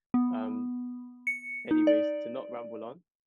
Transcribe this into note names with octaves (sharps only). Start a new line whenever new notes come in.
B3
C#7
D#4
D5